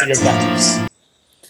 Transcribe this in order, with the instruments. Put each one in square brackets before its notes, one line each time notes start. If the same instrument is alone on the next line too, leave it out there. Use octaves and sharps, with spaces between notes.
[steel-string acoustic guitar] A2 E4 [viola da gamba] F3 A#3 D4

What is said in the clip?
with your objectives.